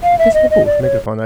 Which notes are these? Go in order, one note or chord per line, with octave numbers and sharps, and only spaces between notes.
F5
E5
D#5
D#5
D5
C#5